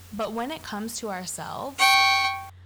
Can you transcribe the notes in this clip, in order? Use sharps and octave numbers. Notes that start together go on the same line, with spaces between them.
G5 C#6